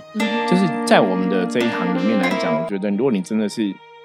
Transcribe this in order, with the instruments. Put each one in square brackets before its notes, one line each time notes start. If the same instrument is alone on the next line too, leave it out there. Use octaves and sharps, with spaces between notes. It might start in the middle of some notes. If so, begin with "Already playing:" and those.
[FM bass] A#3 [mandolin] D4
[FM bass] A#3 [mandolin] D4
[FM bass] C4
[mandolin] F4
[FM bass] A#3 [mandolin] E4